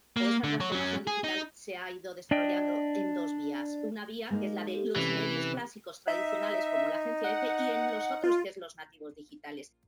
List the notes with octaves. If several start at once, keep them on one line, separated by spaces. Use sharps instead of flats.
A#3
D3
F#3 C#5
F#3 C#4
G#4
D#4
D4 D#5 G5
G#3 A#3 D#4
G4 A4
C3 E3 C#4
D#4 E5
F#5
F4